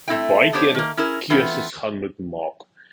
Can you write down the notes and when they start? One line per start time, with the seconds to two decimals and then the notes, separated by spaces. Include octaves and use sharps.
0.08 A3 C4 E4 E5 G5
0.52 A3 B3 D4 G4 C5 C#5
0.75 D#3 A#3
0.97 C#4 E4 G#4 A#4
1.30 E3 A3 B3 C4 F4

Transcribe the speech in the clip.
baie keer keuses gaan moet maak